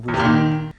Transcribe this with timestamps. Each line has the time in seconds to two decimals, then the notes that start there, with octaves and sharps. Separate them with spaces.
0.08 E2
0.14 C3
0.19 A#2
0.25 D#3